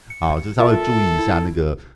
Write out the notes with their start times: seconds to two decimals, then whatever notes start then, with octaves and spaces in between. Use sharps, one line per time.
0.10 C#7
0.59 F4 A4 A#4 E5
1.18 E4